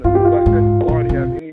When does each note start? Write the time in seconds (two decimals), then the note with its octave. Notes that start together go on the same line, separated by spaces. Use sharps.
0.04 G2 F4
0.15 G4
0.24 F4
0.46 G#2
0.88 A#2
1.09 C3